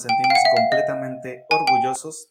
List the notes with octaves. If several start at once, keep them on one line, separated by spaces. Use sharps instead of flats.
G5
G5
F5
F#5
E5
F5
D#5
G#5
G5